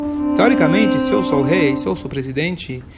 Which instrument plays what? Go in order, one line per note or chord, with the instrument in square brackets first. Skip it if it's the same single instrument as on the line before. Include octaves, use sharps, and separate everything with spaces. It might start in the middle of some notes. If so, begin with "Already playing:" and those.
Already playing: [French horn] D4
[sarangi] C4
[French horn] D4